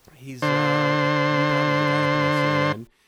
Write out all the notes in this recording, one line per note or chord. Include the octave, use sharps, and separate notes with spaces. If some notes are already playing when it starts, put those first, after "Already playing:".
D3 C5